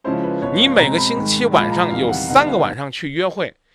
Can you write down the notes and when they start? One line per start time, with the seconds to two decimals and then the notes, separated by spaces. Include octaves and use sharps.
0.04 C#3 F3 G#3 C#4 E4 C5
0.23 B4
0.42 G#2 F3 G#3 B3 C#5
0.60 F5
0.79 B2 G#3 C4 A#5
0.97 B5
1.16 G#2 D#3 G#3
1.53 A#2 F3 G#3 B5
1.72 A#5
1.91 E2 C3 D#3 G3 F5
2.09 F#5
2.28 D3 G3 B3 D#4 F#5
2.46 F5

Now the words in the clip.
你每个星期晚上有三个晚上去约会，